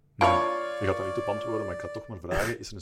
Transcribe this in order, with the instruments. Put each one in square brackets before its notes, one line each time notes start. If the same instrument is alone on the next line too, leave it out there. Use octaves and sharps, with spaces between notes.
[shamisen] A#3 D4 E4 [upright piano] F4 C#5 [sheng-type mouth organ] D5 [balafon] F5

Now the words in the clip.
Mm -hmm. Je gaat daar niet op antwoorden, maar ik ga toch maar vragen: is er een